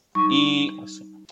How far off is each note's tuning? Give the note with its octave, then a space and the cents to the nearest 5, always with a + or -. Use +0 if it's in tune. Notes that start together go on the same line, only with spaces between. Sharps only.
G3 -35 D#4 +5 C#6 +0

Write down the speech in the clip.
Y